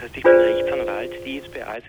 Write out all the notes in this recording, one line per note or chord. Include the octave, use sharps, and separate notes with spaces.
D4 F4 G#4 B4 C5 D5